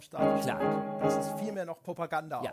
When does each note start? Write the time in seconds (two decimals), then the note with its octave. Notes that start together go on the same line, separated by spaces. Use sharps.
0.19 D#3 G#3 C#4 G#4
0.60 D#3 G#3 C#4 G#4
1.01 D#3 G#3 C#4 G#4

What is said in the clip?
Staat bestimmt. Klar. Das ist viel mehr noch Propaganda ja.